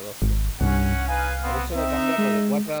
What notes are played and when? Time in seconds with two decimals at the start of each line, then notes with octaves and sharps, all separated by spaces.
0.22 G#1
0.61 C2 G2 C#4 F#5
1.08 D#4 B4 F5 G#5
1.43 B3 C4
1.74 C4 D#4 E5
2.18 G#3